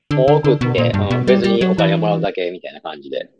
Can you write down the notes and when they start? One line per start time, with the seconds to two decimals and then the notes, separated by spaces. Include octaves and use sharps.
0.11 D3
0.28 D3
0.44 D3
0.61 B2
0.78 A#2
0.94 G2
1.10 B2
1.27 G3
1.44 G3
1.61 F#3
1.78 E3